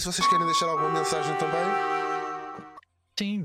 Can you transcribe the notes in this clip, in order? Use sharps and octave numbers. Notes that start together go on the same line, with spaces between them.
C#6
D#3 F#4 G4 E6